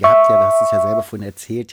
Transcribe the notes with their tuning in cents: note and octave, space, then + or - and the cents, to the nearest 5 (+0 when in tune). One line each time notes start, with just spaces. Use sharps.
E5 +0 C#6 +0